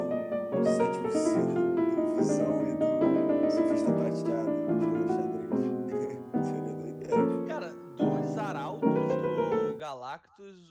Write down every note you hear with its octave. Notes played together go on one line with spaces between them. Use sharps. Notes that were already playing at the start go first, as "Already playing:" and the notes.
Already playing: F3 A3 D5
D#5
D5
C#3 F#3 A#3 C#5
D#5
A#4
A4
D#4
E4
C3 F3 A3 F4
F4
E4
D#4
D#3 G#3 C4 G4
D4
D#4
D#4
D#4
D#4
D3 G3 C4 E4
D#4
D4
D#4
E4
D4
E3 G3 A#3 D4 D#4
E4
D4
A2 E3 A3 D4 F4
E4
F4
F#4
B2 G#3 C4
G#4
D#3 G3 B3
A#4
F3 A#3 C#4 A4
C3 D#3 G#3 B3 D4
D#3 F#3 A3 C#4 A#4
B4
C5
B4
A#4
A4